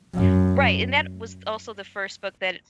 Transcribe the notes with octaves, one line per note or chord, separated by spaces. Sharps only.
F#2